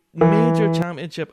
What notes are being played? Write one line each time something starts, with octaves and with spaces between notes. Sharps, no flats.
E3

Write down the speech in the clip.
major championship